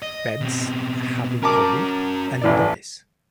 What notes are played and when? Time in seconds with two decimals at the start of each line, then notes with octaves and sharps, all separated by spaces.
0.02 D#5
0.41 B2 C4
1.43 C#4 F#4 A#4 A5 D6
2.42 A1 E3 D5